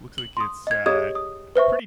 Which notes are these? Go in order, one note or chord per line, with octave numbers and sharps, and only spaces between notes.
F#7
C6 D#6
D#5 G#6
G4 G#4 C#5 D#5 D#6 G#6
D#6
B4 C5 E5 C#6